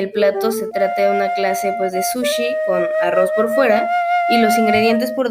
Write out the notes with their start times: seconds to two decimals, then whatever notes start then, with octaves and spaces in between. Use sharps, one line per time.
0.13 A4
0.33 G4
0.53 A4
0.72 F5
1.92 F5
2.21 D5
2.32 D#5
3.71 F5
4.90 D#5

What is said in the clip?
el plato se trata de una clase pues, de sushi con arroz por fuera y los ingredientes por